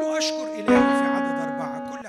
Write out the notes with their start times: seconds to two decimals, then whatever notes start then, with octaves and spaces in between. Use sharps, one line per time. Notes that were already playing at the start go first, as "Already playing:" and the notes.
Already playing: D#4
0.68 B3
0.75 C#4